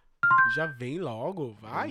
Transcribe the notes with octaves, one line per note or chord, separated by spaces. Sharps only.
F6
C6
G6